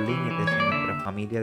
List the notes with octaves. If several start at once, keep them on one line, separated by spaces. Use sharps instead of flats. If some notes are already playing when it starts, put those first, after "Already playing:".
Already playing: E4 C#5
E3
E3
A#3 C#5
D5
D3 E5